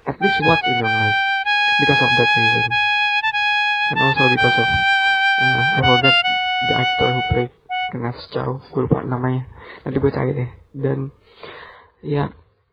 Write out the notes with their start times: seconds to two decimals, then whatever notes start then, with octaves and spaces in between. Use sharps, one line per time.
0.21 G5
0.41 G#5
0.62 F#5
0.83 G5
1.45 G#5
2.70 G#5
3.22 A5
3.33 G#5
3.95 A5
4.15 G#5
4.37 G5
5.82 F#5
6.03 F5
6.23 F#5
7.69 F#5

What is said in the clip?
At least once in your life. Because of that reason and also because of uh, I forget the actor who played Kenneth Chow gue lupa namanya. Nanti gue cari deh. Dan ya